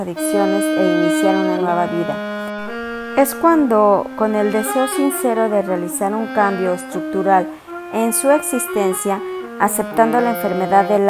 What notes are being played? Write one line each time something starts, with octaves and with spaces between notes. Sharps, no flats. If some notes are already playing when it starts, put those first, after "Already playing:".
D#4
F#3
G#3
A#3
C4
G#4
F#4
F4
F#4
F#4
F4
D#4
C#4
C4
A#3
C4
D#4
F4
F#4
G#4
F#4
A#3
G#3
D#3
F3